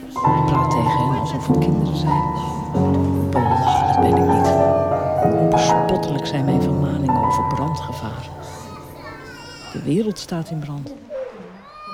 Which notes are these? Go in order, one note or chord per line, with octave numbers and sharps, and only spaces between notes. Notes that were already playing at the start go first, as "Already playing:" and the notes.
Already playing: C3
C6
F2 C3 D#3 A5 B5
C6
A#5 C6
A5 B5
D#2 D3 F3
A#5
A5 B5
F#2 C#3 F#3
G#5 A#5
G#5
G5 A5
F#5 G#5
G5
F#5 G#5
F#2 C#3 F3 G#3 F#5 G#5
F#5 G#5
G5 A5
D5 E5
D5 E5
D#5 F5
F#5
A2 E3 G#3 D#5 F5
F#5 G#5
G#5 A#5
F2 D3 F#3
A5
A#5
B5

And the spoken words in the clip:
Praat tegen hen alsof het kinderen zijn. Hoe belachelijk ben ik niet. Hoe bespottelijk zijn mijn vermaningen over brandgevaar. De wereld staat in brand.